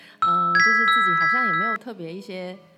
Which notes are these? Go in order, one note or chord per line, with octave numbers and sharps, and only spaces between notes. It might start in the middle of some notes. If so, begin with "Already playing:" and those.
E6
G#6 B6
E6
G#6 B6
E6